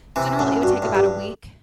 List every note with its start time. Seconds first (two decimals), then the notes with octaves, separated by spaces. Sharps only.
0.16 C3 E3
0.39 F#2 A2
0.63 G2 F#4
0.82 A2
0.94 G2 G4